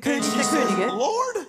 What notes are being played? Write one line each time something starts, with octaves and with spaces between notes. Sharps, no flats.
D#3 G#3 A3 B3 D#5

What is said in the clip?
König der says, Könige. Lord,